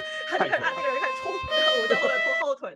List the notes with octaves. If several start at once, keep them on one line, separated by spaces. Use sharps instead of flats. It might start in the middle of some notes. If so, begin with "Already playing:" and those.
Already playing: D#5
C5
D#5
E5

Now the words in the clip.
他就开始按那个人就开始冲，然后我就后面拖后腿。